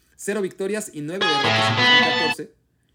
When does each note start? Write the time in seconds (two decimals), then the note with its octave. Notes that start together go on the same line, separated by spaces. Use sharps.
1.22 G#4
1.44 A2
1.78 B3
2.03 A5